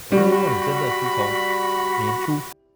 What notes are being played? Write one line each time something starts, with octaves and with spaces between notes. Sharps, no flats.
G3 F#4 B5